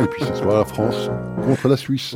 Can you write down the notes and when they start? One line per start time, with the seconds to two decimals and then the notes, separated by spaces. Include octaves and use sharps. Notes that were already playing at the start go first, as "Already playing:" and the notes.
Already playing: A#4
0.22 B2 G#3 C4
0.51 C2
0.80 B2 G#3 C4
1.08 B1
1.37 A2 F3 G#3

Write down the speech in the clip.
Et puis ce soir, France contre la Suisse.